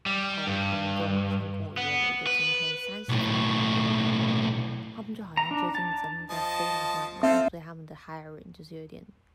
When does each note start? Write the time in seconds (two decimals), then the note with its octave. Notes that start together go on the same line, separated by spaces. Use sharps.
0.06 G3
0.47 G2
1.77 B3
2.27 B4
3.09 B1 A2
5.37 A#5
5.51 D4
5.75 A5
6.30 F3 D#5 A5
7.23 C4 F4 A4 C5 E5